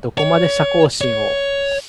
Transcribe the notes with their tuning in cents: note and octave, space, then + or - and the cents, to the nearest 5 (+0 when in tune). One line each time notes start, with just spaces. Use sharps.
C#5 +25
C#5 +10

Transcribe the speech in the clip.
どこまで社交心を